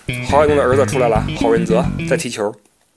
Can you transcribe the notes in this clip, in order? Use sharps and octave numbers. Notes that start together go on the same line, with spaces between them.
B2
E2
F2
G#2
D3
G1
D#3
C#4
F3
F3
F#1
E3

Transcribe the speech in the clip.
郝海东的儿子出来了，郝润泽在踢球，